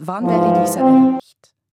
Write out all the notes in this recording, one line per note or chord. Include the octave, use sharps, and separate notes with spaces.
E2 G#2 F3
C4